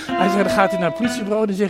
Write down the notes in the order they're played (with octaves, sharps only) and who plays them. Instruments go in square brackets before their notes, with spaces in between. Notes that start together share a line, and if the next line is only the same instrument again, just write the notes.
[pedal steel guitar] C4 [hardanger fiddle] F4
[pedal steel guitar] C4
B3
[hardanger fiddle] E4
[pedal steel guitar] B3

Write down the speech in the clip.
Hij zegt, dan gaat hij naar het politiebureau en zeg